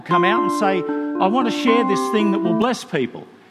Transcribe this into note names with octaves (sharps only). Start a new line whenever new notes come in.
F4 C6
D4
A4
D4
F4
D4
C4 C6
G4
E4
A3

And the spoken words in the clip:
come out and say, I want to share this thing that will bless people.